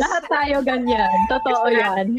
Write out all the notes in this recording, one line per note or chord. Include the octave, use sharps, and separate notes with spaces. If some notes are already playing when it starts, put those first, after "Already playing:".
A5